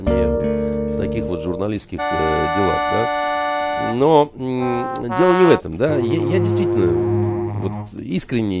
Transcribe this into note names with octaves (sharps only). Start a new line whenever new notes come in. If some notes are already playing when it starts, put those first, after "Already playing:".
C#2 A#3 A#4 D5
D2 A3
D4 D5 F#5
C4
F#3
G#2 F4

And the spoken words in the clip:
не в таких вот журналистских э, делах, да. Но дело не в этом, да. Я, я действительно вот искренне